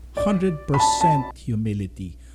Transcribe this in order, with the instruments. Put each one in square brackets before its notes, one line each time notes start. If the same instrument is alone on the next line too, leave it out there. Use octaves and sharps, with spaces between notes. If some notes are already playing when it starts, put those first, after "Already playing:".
[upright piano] D5
B5
A5
A5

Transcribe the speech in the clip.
100% humility?